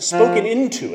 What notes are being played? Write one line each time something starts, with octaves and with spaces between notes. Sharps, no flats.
F3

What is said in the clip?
spoken into